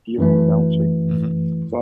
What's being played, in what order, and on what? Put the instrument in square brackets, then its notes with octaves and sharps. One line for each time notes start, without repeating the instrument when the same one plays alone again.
[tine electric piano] F#2 E3 A3